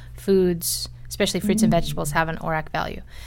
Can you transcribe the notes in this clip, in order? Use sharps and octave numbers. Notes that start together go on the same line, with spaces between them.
G#3
A3
D3